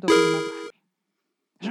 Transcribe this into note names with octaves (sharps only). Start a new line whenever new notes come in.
E4 G#4 A#4